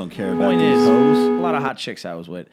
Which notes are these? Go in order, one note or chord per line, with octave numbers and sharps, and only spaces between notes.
B3 G#4